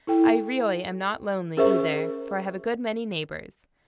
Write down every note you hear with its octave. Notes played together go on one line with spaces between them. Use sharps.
E4 A4 G5
C#4 G#4 A#4 C5 E5 C#6